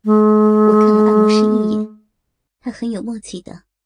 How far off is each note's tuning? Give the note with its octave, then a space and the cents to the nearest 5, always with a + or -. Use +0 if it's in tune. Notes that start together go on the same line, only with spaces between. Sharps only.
G#3 +45